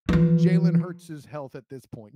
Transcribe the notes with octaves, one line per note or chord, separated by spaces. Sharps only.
E3 F3